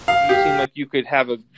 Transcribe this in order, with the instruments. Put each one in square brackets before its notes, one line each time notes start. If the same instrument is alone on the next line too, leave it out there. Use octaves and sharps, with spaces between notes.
[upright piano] F5
G4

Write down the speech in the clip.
you seem like you could have a